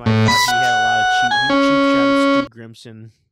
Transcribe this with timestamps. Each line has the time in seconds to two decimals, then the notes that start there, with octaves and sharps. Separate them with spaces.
0.06 A2
0.28 B5
0.48 F#5
1.31 G#5
1.50 C#4